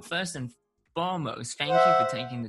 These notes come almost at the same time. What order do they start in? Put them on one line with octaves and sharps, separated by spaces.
C5 F#5 E5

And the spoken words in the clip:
first and foremost, thank you for taking the